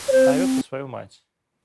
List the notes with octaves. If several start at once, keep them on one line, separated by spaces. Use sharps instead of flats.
C#5
C4 C5